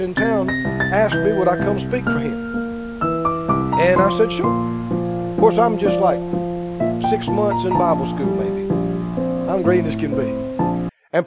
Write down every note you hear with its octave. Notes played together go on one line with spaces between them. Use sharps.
C3 A6
A#6
C2
A6
E3 G6
C2
A#3 F6
A#3
E3 E6
D6
C2 D6
A#5
F3 C6
A#2 C6
F3
F3
F3 D5
F3
A#2 E5
G5
A#2 A5
A#5
A#5
A#1 A5
G3
A#1
C4
A2
C4
A#1 A5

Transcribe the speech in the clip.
in town, asked me would I come speak for him. And I said, sure. Of course, I'm just like six months in Bible school, maybe. I'm green as can be. And